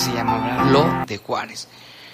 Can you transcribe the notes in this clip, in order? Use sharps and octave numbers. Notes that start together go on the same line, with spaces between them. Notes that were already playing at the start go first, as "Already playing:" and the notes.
Already playing: C2 C3 F3
A5
C2 C3 F3 D6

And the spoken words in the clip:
se llama. Lo de Juárez.